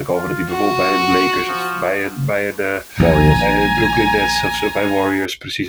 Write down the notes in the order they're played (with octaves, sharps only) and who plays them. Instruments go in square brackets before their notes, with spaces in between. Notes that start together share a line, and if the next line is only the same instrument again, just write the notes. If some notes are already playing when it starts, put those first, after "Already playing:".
[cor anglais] F4
[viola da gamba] F#4 [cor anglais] F#5
[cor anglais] F3
[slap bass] A#1 D#2 [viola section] G#5 A#5